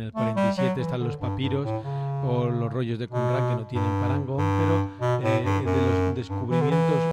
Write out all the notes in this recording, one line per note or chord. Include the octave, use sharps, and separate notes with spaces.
A3
G3
F#3
E3
D3
G2
G2
A2
C#3
B2
G2
G2
B2
A2
G2
F#2
G2
E3
D3
E3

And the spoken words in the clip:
el 47 están los papiros o los rollos de Qumran que no tienen parangón, pero eh, de los descubrimientos